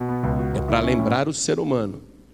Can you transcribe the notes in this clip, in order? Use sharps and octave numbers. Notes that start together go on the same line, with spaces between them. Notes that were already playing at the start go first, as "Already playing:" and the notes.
Already playing: B2
B3
C#2
F#4
C#2
E4
C#4
A2